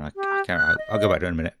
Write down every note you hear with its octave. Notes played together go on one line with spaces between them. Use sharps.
G4
F#6
D#5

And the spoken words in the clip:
I, I can't. I'll, I'll go back to it in a minute.